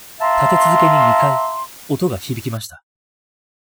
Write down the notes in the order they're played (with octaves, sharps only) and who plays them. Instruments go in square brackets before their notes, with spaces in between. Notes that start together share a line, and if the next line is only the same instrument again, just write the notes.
[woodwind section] E5 F5 A5 A#5 C6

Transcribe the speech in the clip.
立て続けに2回、音が響きました。